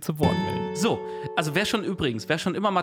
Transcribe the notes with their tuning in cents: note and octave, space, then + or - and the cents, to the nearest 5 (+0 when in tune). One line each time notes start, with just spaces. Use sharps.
F#3 +0 A4 -10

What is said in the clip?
zu Wort melden. So, also wer schon übrigens, wer schon immer mal